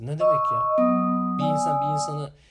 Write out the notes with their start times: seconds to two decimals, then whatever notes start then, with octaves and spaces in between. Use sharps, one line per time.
0.20 D#5 C#6 E6
0.78 F#3 B3 D#6
1.40 D5 G#5 D#6 E6